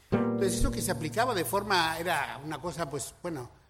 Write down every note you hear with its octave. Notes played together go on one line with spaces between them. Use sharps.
A#2 G3 A#3 B3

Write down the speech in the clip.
Entonces eso que se aplicaba de forma, era una cosa pues bueno,